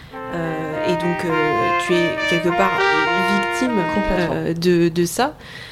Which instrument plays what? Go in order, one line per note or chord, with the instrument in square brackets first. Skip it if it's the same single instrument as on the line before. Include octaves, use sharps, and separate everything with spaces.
[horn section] C4 [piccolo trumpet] A4
[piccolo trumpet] G4
[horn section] D#4 [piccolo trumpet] F4
[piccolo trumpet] G4
[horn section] F4 [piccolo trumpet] A#4
[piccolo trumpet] C5
[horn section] D#4 [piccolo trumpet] D5
[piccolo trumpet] D5
[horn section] F4 [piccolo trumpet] A#4
[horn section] G4
F4
D#4